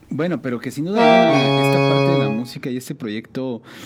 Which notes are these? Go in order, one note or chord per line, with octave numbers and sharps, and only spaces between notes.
A#3 G4 E5
C#3 G#5 C#6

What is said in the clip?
Bueno, pero que sin duda alguna esta parte de la música y este proyecto